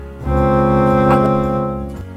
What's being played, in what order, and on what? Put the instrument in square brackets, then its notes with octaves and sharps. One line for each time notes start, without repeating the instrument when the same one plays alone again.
[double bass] C#2 C4